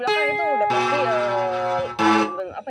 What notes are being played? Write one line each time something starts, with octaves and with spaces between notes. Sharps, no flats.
G#4
A#2
G#2